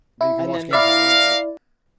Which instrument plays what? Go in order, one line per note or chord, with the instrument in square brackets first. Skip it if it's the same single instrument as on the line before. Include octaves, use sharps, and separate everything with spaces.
[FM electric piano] E4
[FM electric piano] E4 D5 [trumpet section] A#4 F5